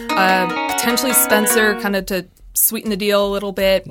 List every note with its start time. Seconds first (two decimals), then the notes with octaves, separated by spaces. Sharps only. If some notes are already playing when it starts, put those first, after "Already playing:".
Already playing: A#3
0.09 D#4
0.29 B3 D#4
0.49 A#4
0.56 C#4
0.69 F#4
0.83 B3
0.89 D#4
1.09 B3 C#4
1.30 B4
1.44 G#3
1.50 A#3 F#4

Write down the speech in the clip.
Uh, potentially Spencer, kind of to sweeten the deal a little bit.